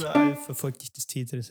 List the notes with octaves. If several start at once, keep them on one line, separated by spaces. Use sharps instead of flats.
D4